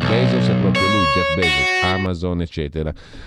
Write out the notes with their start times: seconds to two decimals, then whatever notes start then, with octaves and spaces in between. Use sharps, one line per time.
0.02 B1
0.76 C#5
1.43 F#4